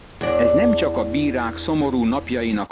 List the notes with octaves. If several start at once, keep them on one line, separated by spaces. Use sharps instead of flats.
E2 D4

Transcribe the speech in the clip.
Ez nem csak a bírák szomorú napjainak